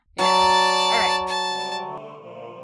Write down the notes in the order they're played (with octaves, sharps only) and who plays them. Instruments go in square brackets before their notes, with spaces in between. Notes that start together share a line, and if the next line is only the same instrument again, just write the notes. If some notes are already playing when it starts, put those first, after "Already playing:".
[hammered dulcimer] F#3 [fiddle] D5 A5
[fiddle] A5